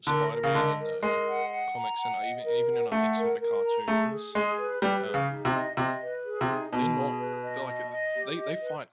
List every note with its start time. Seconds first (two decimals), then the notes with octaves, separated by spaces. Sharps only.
0.07 D3 A#4
0.32 A#4
0.44 C#3
0.55 D3 D#5
0.79 A#4
1.02 G#3 A#4
1.26 F#5
1.50 F#5
1.74 A#5
1.97 F#5
2.20 D#5
2.45 A#4
2.69 F#5
2.92 A3 F#5
3.16 A#4
3.40 A#4
3.63 A#5
3.87 A3 G#4
4.11 G#4
4.35 G#3 G#4
4.58 B4
4.82 G3 B4
5.06 G#4
5.14 C#3
5.30 D#4
5.45 C3
5.53 D#5
5.77 C3 D#5
6.01 B4
6.25 G#4
6.41 C3
6.48 D#4
6.72 B2 D#4
6.96 G#4
7.19 B4
7.43 D#5
7.66 D#5
7.91 D#5
8.15 G4
8.39 D#5
8.62 B4